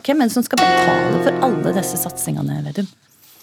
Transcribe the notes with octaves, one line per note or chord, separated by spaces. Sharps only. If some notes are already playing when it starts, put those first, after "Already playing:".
F1 C3 D#3 F3 F#4